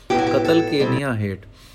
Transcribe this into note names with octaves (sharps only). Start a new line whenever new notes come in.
A2 F#3 B3 E4 G4
F#4
G4
A4
B2 G3 C4 E4